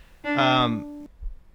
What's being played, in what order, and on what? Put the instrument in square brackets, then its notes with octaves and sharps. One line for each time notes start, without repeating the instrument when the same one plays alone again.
[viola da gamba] D4